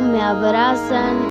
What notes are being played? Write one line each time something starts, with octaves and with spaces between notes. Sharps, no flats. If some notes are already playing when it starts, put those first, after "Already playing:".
Already playing: A#3 D#4 G#4 D#5
G#3 C#4 E4 A#4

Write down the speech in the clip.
me abrazan,